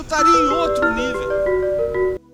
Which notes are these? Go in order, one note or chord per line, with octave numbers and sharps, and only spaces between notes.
E4 E6
B4
G4
D5
E4 F6
B4
G4
D5
F#4
D5
A#4
F#4